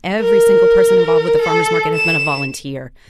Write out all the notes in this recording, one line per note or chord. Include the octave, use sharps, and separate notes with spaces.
A#4
A4
E7